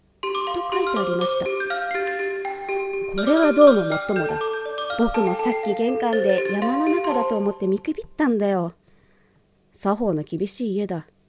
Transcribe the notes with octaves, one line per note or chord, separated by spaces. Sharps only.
G4 C6
D6
F5 C6
G4 C6
F6
C5 D6
C5 D6
G4
G6
F5 F6
C7
G4 A6
A6
G4 A6
G5
G4
G4
D5 F6
D6
F6
G4
D6
D5 F6
G5 F6
A4 G6
A5
A4 D6
G6
D5
D6
F5 F6
D6
A4 A5
G5
A4 A5
C7
F5
A4
C5 A6
A6
G4
A6
F5 C6
G4
C6
C5 A5